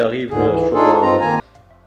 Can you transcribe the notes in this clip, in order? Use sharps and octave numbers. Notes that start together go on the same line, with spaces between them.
D2 G#2 D3 G#4
E3
D4 D#4 F4 G#4 A4
G2 C4 D#4 F4 A#5
D#3 A#3 G#5 A#5